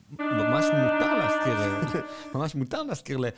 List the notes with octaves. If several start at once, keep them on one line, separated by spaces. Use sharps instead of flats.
D4 D#4